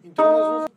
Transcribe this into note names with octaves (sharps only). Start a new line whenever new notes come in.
D#4